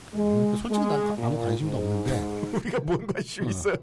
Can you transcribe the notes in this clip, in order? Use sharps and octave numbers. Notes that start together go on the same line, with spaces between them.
G#3
G#3
A#2
G#2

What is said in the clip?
그러니까 솔직히 난 아무 관심도 없는데 우리가 뭔 관심 있어요?